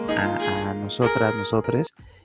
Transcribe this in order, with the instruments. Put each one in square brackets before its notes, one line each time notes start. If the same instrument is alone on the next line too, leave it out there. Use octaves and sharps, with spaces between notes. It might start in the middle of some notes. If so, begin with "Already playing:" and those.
Already playing: [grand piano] G#3 A#3
[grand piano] D#4 [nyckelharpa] G#4
[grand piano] F4
[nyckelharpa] G#4
[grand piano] G#4 [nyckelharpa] A#4
[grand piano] A#4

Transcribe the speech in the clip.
a, nosotras, nosotres.